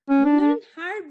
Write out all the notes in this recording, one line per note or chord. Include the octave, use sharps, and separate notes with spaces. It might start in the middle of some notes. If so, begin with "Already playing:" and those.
C#4
D4
D4